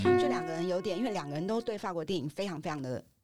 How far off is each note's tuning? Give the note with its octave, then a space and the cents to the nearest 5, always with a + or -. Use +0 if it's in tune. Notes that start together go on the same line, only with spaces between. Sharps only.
F#4 -40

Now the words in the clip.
就两个人有点，因为两个人都对法国电影非常非常的